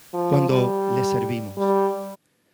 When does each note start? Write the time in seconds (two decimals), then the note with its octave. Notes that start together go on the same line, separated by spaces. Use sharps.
0.13 F3
0.49 G3
1.57 G3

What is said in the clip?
cuando le servimos.